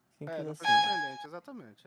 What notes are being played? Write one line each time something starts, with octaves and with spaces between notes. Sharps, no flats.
G#5